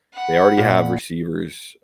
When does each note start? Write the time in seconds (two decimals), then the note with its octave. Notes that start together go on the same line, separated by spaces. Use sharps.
0.14 F#5 B5
0.57 A#2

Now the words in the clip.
They already have receivers.